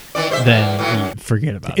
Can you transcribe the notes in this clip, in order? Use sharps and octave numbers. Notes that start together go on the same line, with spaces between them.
D#3 E3 D5
G#2 C5 E5
E2 A#3
A2 E3 F#3
F#2